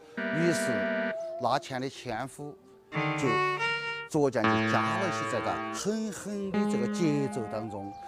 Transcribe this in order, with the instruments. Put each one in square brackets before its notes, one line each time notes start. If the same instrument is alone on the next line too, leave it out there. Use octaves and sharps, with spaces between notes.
[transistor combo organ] G3 A#3 B3 [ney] E5
[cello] D3 D#3
F#4
A#4
[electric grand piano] A2
G#3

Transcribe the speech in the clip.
于是，拉纤的纤夫就。逐渐就加了一些在这哼哼的这个节奏当中，